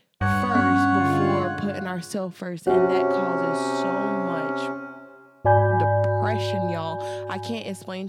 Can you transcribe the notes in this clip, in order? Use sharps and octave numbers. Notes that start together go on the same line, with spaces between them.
G2 C#5 F#5
C#4
D3 G#3 F4
C3 C#4 F#4 C#5 E5
G#2 F#4 D5 G#5 B5 G6